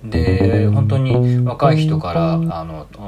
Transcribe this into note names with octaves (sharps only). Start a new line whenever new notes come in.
E2
F#2
G2
G#2
A#2
B2
D#3
E3